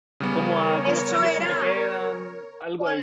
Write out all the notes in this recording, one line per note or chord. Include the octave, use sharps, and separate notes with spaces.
C#3 G3 B3 A#4 C#5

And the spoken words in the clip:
Como a Con los años que me quedan, algo con ahí.